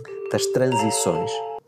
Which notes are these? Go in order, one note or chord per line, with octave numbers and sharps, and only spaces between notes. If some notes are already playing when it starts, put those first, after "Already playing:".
Already playing: A4
G4
G4
G4
C#5
A#5
A4 F5 A5
A4 A5
A4 F5 A5
F5 G#5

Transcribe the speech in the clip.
das transições,